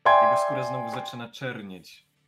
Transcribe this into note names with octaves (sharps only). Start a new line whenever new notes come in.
D5 E5 G5 G#5 C6 G#6